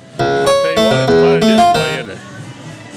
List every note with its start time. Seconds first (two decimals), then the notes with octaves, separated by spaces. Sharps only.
0.20 C#2
0.47 C#5
0.77 A3
0.91 C3
1.08 E2
1.42 A3
1.58 F4
1.75 D#3